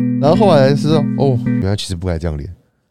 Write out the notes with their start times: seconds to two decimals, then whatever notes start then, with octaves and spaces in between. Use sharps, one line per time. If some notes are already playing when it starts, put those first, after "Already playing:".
Already playing: B2 G#3 B3
0.34 B2 G#3 B3
0.90 B2 G#3 B3
1.46 B2 G#3 B3